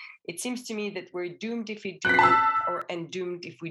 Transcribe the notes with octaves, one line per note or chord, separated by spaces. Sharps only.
A5 E6 F#6 B6 C7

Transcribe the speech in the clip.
it seems to me that we're doomed if we do or and doomed if we